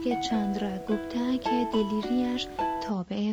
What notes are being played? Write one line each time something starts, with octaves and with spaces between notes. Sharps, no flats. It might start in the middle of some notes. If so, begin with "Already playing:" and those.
Already playing: E4
F#5
E4 B4
E4 B4
E4 A4 A5
B5
D4 F#4
E4 B4 A5